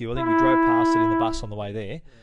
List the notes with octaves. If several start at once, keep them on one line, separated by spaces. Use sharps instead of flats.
E4